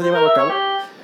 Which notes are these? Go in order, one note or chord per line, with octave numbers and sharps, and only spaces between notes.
C5
A#4
E5
C#5
G4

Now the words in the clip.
ha llevado a cabo?